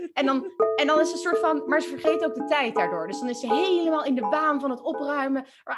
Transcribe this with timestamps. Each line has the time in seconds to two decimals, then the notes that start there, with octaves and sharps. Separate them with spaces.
0.24 F4
0.60 A4 E5
0.96 F4
1.33 A4 E5
1.68 F4
2.04 A4 E5
2.40 D4
2.76 A4 C5 G#5 B5
3.13 D4
3.48 A4 C5 G#5 B5
3.84 D4
4.20 A4 C5 G#5 B5
4.57 D4
4.93 A4 C5 G#5 B5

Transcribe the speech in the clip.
En dan, en dan is een soort van. Maar ze vergeet ook de tijd daardoor. Dus dan is ze helemaal in de baan van het opruimen.